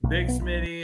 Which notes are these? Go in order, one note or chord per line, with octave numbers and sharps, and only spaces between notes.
B1 A3
B3
B1